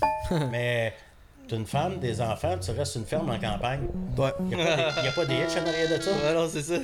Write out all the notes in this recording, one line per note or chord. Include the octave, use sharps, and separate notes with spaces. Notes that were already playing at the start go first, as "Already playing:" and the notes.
D#5 A5
F2 C#3 F#3
F#2
C#3 F3 G3
F4
F#3
B2
C#5
F#3
F5
E3 A#4 E5
G4
C#4